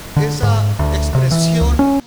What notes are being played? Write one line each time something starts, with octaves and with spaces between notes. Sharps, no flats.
D3
G#2
D2
C3
E3
C#2
C#4